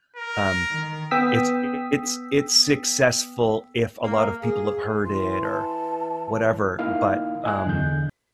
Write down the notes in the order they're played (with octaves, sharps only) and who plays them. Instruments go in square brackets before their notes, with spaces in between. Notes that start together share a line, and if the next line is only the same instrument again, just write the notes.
[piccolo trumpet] A#4
[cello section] D#3
[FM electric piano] B3 G5 D#6 E6 B6
[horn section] A#3
G#4
[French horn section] E3 [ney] C6
[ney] A5
[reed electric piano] A#3 D#4 E4 F5
D#5 G#5 F#6
E2 D3 G6